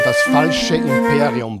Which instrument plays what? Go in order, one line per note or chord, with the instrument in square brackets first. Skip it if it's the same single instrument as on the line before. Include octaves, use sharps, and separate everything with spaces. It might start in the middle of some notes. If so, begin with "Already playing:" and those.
Already playing: [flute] D5
[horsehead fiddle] C4
A#3
[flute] C5
A#4
A4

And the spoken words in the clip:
das falsche Imperium